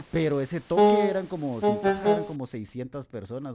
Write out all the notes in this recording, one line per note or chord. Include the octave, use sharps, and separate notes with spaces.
G#3
G#3
G3
G#3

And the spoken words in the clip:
Pero ese toque eran como, sin paja, eran como 600 personas.